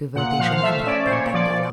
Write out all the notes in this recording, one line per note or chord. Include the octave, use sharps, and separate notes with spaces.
A#2 F#5
F#5
F3 F5
F5
A3 E5
C#4 D5
C5
A#2 C#5
F3 D5